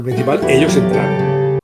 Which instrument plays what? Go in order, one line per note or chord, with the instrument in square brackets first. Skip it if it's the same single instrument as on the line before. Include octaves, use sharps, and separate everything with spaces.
[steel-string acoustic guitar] F#4
A3 F4 G4
E2 E4 F#4
F#3 F4 G4
C#3 G4 A4
C#3